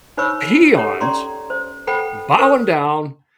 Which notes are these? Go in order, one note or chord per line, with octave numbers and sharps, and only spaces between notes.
D#4 C5 C#5 B5 C#6 E6
G4 A4 C#5 F#5
C#4 D5 A#5 C6 C#6
C5
A4 C5 F#5 G5 B5
A#4 C5 C#6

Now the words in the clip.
peons bowing down